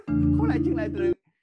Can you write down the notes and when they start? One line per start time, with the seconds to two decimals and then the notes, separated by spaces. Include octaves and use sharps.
0.08 E2 C#3 E3 A3 D4
0.23 D4
0.38 D#4
0.53 E4
0.98 F4